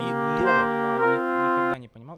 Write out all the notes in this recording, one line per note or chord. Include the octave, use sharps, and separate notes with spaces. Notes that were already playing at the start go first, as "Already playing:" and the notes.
Already playing: A#3 G4
C5
C4 F4 A#4